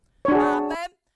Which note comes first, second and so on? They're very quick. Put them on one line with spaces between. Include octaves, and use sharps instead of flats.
C#5 D4 F#4 G#4